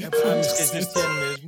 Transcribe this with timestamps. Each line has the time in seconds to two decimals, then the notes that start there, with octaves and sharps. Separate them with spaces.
0.13 F#4 A#4 D5
0.96 C5 F6 C7